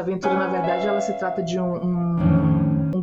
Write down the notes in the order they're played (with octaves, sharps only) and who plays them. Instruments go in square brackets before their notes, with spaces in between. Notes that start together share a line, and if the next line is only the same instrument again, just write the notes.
[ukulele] C#4 B4 G#5
[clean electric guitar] E5 F5
[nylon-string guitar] F2 A2 D4 [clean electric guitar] D#3 C#4